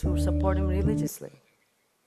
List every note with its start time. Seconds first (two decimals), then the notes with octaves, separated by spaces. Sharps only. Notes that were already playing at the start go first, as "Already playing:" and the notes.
0.03 D#2 D#3 A#3 D4
0.84 D#3 A3 D4